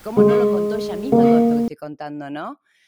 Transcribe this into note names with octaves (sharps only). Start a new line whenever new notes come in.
G#3
A#3